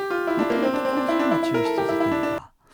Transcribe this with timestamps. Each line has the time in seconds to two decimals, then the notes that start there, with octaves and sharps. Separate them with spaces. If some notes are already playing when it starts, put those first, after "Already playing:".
Already playing: G4
0.10 F4
0.27 E4
0.39 D4
0.50 A#3
0.63 C4
0.74 D4
0.85 C4
0.97 D4
1.08 E4
1.19 D4
1.31 E4
1.43 E4
1.54 A#4
1.65 A4
1.78 G4
1.89 E4
2.00 E4
2.11 D4
2.23 D4